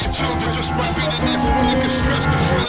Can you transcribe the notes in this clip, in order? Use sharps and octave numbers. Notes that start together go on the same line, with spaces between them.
D#2 E4
D#2
D#2
D#2
E2 D#4
C#4
E2 C#4
C4
C#3 C4
F#1
D#2
F#3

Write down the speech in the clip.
your children just might be the next one to get stressed in front